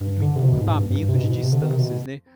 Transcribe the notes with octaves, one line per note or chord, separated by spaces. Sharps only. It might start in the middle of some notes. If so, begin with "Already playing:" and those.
Already playing: G2
D3
C3
B2
G#2
G2
G2
C3
B2
G#2
B2
C3
D3
D#3
C3
B2